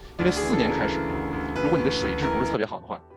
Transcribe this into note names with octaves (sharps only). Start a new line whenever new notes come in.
D2 D5
E3 G#4
A4
C#3
A#4
E3
D2
D2
D2 B4
D2
D2
E3 A#4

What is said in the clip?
因为四年开始。如果你的水质不是特别好的话，